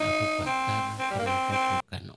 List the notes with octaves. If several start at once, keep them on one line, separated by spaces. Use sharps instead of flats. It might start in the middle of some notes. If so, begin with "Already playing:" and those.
Already playing: D#4
C4
C4
G3
A#3
C4
C4